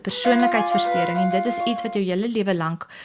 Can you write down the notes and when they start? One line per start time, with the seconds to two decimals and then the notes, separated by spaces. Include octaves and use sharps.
0.09 B4 B5
0.24 F4 F#5
0.39 F4 F#5
0.54 D5 G#5
0.70 F4 F#5
0.85 B4
0.96 F5
1.00 F4
1.15 F4 F#5
1.31 F4
1.45 F4
1.60 C#5
1.75 F4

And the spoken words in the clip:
persoonlikheidsversteuring en dit is iets wat jou hele lewe lank